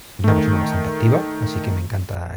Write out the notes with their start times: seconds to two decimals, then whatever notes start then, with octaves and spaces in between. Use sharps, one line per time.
0.24 D#3 A3